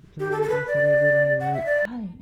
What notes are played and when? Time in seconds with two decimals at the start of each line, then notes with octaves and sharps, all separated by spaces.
0.20 G4
0.31 A4
0.43 A4
0.49 B4
0.67 D5
1.40 F#5
1.54 E5
1.66 D5